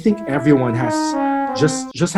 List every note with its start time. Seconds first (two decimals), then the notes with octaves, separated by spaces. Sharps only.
0.11 E4
0.79 D#4
1.12 C#4
1.47 C4